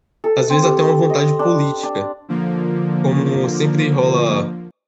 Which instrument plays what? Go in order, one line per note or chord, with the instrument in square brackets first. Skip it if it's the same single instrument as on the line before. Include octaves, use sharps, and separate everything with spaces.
[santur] A4
C4
G4
D#5
D4
D4
[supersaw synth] D3 F3 A#3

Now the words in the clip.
às vezes até uma vontade política. Como sempre rola